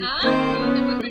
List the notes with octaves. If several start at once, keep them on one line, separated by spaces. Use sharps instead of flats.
D#3 A#3 C4 C5
B3 C#4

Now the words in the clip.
Ah, sim. Depois Pri...